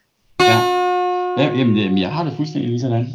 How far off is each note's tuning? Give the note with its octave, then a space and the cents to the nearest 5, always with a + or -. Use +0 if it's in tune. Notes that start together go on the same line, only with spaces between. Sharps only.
F#4 -45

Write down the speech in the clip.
Ja, Ja, jamen, jamen, jeg har det fuldstændig lige sådan.